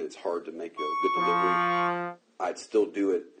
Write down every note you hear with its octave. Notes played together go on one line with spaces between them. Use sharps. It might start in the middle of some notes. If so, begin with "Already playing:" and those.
C#6
F3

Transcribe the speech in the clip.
it's hard to make a good delivery. I'd still do it